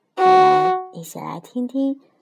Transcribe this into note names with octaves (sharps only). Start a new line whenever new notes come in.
F#4